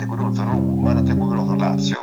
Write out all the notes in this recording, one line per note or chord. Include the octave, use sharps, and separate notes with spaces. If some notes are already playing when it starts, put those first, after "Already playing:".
Already playing: A#2 G3 C4
A#2 G3 C4
F2 C3 G3 C4 E4
F2 C3 G3 C4 E4
C#3 G3 C#4
C#3 G3 C#4